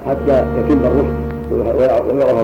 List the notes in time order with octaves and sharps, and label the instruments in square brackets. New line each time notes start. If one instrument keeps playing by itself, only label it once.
[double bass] D2 A#3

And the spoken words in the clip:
حتى يتم الرشد ويعرف